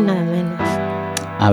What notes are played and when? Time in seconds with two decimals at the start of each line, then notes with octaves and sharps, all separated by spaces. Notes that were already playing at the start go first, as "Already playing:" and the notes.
Already playing: E3 A3 E4
0.59 G2 E3 G3 B3 E4